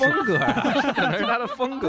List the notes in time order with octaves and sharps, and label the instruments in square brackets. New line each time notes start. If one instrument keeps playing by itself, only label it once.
[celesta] A6
E6
A6
A6
G#5